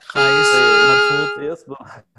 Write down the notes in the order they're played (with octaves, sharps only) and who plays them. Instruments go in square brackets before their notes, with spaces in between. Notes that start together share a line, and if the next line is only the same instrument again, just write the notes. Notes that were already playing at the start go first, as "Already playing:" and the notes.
[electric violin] G#4 F6